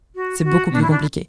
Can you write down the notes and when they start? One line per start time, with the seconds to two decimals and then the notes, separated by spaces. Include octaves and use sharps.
0.15 F#4
0.44 F#4
0.73 D4
0.82 E4
0.91 D4